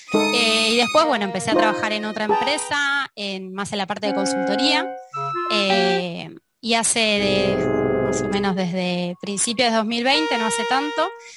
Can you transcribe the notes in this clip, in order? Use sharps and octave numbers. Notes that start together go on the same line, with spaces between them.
G#3 D#4 A4 D#6 C#7
A#3
D#4 F4 C5 D#5
G#4 B4 G5 A5 A#5
C#4 C5 F#5
C#3 E6
F4
A#3 G4
B1 G#2 C3 G#4
A#4